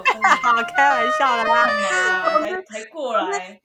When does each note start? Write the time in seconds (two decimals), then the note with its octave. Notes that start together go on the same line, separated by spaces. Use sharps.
0.22 C6
0.45 F5
0.75 F#5
0.90 D#5
1.25 C5
1.45 D#5
1.68 D5
1.91 F#4
2.23 E5